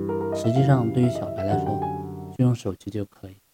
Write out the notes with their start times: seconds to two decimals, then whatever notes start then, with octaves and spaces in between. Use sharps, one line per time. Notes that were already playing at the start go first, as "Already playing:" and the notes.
Already playing: G2 E3 G3
0.09 A#4
0.21 A#4
0.32 D#5
0.44 E5
0.56 F#2 C#3 E3 G3 F5
1.03 E5
1.15 D#5
1.26 E5
1.38 E5
1.50 F#2 D3 G3 F#5
1.66 G5
1.82 G#5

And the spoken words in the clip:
实际上，对于小白来说，就用手机就可以，